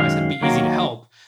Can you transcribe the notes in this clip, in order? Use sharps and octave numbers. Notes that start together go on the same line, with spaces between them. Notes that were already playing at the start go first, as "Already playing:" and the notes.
Already playing: F#2 D#3 G#3 F5
D#2 D#3 F#3 A#3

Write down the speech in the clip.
I said be easy to help.